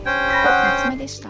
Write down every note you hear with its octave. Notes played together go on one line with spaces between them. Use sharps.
C#4 C5 G5 G#6
B5 A#6 B6
F#5 D#6 F#6
C7